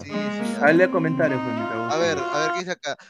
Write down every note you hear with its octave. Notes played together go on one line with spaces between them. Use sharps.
G#3
A#3
C4
D#4
F4
F#4
F4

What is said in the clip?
Sí, sí. Lea comentarios, pues, mientras A buscan. ver, a ver qué dice acá.